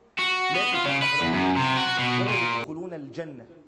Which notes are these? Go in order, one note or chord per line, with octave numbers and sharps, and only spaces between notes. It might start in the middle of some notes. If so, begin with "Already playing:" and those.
F#4
B3
F4
C#3
B4
E2
F#2
C3
F#4
B2
A#2